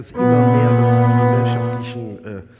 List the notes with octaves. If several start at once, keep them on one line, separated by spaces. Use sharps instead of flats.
A#2 B3